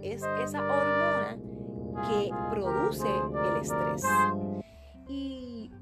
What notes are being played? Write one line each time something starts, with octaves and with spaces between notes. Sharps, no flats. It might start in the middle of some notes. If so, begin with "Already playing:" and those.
Already playing: G2 D3 G3
C5 D#5
A#4 D5
C2 A#2 G#3
F4 G#4
F4 G#4
D2 C3 F3 G#3 G4 A#4
G#4 C5
A#4 D5
A#4 D5
G2 F3 G#3 G#4 C5